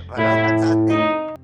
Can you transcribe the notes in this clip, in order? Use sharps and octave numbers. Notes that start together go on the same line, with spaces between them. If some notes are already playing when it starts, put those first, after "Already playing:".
A2 E4
D#4